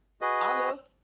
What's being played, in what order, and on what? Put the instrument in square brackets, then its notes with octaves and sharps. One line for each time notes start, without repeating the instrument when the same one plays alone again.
[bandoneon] F#4 G#4 B4 D#5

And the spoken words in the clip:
alle